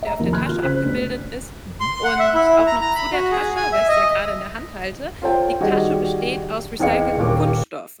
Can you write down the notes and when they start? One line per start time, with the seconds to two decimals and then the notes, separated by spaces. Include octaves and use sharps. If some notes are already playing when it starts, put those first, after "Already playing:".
0.03 E5 A#5
0.19 D#2 C3 D#3 F3
0.33 B5 C6 F6 F#6 G#6
0.49 F4
0.63 C#3 C5 F#6 B6
0.84 D2 B2 D3
1.80 C6
2.04 F#5
2.19 E5
2.34 E4
2.67 A#5
2.81 A#5
2.95 B5
3.13 F#4
3.31 G#4
3.56 G#5
3.73 E5
3.88 D#5
5.22 F4 A4 C5 C#5 G5
5.60 D#3 G3 F#4 G#4 D#5
6.80 E2 C4 G#4 D#5 F5 C#7
7.17 D#1 D#2 D6